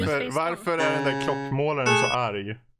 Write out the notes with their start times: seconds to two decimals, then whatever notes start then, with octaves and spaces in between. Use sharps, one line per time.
0.79 C#3
1.86 A3 G#4 F#6 C#7 E7